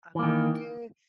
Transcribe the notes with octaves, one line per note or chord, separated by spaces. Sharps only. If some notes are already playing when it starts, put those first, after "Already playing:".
D#3 E3 A#3